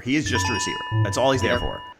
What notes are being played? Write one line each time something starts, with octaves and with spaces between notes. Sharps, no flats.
F#2 A6
B5
A5
B5
A2
G2
G2
F#2 B5
F#2